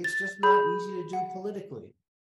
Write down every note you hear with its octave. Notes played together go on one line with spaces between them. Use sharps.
A6
G#4 B5 G6
F#5